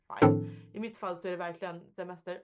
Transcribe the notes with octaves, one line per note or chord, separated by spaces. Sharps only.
A2 D#3 F3 C4 D4 A4